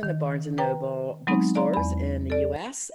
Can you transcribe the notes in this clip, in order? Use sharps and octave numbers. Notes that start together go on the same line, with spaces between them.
D#3
B4 G5 A#5
F#3 G#3 B3 C4 D#4
D5 F5 A#5 C6
E2 B5
A4 D5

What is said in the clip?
in the Barnes and Noble bookstores in the U.S.